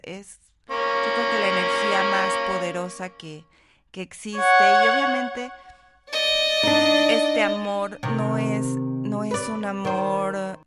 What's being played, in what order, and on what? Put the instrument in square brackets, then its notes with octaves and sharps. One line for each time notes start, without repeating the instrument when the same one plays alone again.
[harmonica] A#3 C#4
[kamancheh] C#5 F#5
[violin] D5 D#5
[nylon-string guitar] D4 D#4
[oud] C3 D#3
B4 D5
D#3 C5